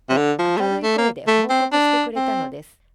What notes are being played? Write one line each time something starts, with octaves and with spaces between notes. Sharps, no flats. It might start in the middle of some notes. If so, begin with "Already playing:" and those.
C3
D3
F3
A3
G3
A3
A#3
A3
C4
D4
C4